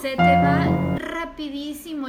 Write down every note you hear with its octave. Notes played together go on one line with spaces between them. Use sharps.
F2 F5
C#3
F#1